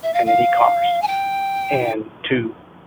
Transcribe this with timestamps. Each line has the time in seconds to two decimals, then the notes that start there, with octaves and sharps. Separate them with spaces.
0.03 E5
0.13 F5
0.26 F5
1.02 G#5
1.07 G5